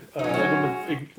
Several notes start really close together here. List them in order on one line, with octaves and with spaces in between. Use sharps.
D#4 F#3 C#4 F#4 G#3